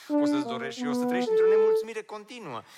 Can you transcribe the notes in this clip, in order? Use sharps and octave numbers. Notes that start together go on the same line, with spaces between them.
D4
A#3
B3
A4